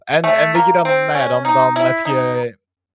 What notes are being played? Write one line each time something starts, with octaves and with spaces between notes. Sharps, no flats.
A3
A#3
C4
C#4
D#4
E4
D#4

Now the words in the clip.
En, en weet je, dan, nou ja, dan, dan heb je